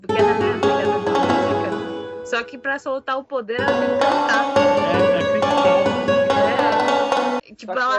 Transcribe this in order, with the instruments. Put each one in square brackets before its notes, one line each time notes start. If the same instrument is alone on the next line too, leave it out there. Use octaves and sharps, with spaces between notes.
[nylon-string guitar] A4
[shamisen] A3 [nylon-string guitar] G#4
[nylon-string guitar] F#4
[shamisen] C#4 [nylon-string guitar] G#4
[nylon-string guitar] G#4
[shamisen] D4 [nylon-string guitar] E4
[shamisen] C#4
[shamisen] B3 [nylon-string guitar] F#4
[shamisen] C#4 [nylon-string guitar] E4
[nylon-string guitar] F#4
G#4
B4
B4
[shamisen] B3 [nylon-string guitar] C#5
[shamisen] C#4
D4
C#4
[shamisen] D4 [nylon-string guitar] C#5
[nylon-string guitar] D5
B4
C#5
C#5
[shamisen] C#4 [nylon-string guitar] D5
[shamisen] D4
C#4
[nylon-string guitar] C#5
[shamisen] B3 [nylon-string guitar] B4
[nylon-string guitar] C#5
[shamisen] C#4 [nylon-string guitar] B4
[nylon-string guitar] C#5
B4
[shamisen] D4
A3
B3
C#4
C#4
B3